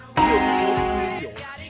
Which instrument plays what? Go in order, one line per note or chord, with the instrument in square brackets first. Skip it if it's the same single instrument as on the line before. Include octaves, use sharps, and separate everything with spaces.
[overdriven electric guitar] G#3 [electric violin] C4 [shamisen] D#4 A#5 [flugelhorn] F#4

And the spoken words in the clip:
以六十九比四十九